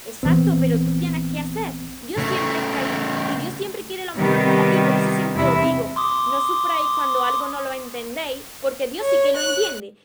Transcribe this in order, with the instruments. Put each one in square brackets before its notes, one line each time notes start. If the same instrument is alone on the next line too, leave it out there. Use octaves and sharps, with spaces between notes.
[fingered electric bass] A#1 E3 [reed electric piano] B3 C4
[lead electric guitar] C#3 A3
[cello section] C3 D#3 G3 B3
E2 C3 E4
[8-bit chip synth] C6 D6 D#6
[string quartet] C#5
F#6